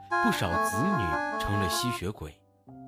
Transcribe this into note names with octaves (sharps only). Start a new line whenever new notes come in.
F4 G#5
D4
A3
A3
F4
D4
A3
A3
F4